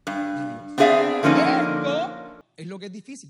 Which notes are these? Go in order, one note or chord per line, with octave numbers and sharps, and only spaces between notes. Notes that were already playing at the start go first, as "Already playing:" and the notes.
G2
B3 C4 D4 G#4 E5 F5
D3 F3 A#3 C#4 D#4